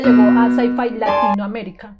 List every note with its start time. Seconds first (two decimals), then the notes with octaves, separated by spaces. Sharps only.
0.04 B2
1.06 D5 G#5 A5 C6